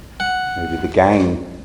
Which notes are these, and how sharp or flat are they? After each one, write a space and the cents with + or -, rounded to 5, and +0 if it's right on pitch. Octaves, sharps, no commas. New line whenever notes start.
F#5 +0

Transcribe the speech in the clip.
Maybe the gang